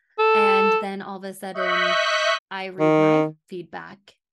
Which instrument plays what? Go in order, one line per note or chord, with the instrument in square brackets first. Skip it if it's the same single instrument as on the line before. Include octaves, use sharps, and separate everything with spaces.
[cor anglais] A4
[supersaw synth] D#5 E5 C#6 F#6 G6 B6
[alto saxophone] D#3